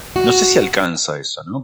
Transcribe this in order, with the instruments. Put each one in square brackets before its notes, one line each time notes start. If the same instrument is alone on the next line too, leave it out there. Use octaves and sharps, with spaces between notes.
[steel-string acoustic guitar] F#4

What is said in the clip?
no sé si alcanza eso, ¿no?